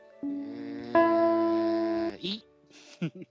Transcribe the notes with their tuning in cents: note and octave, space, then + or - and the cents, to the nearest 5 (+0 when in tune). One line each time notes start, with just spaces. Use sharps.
C#4 +35
E4 +25